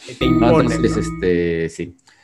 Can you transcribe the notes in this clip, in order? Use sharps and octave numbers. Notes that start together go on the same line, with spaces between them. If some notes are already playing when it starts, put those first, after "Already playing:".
A#1 E3 D#4 E4 D#6 C#7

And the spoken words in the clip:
Que te ¿no? impone. Entonces, ¿no? este, sí.